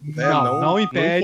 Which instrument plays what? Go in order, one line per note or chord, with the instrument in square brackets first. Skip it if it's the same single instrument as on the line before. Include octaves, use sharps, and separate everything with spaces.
[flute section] F#5 D#6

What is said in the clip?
né? Não, não, impede.